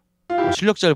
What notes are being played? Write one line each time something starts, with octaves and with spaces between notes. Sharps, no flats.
F4
E4 G4